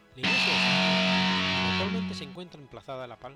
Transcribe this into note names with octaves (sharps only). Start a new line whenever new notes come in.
F#2 A5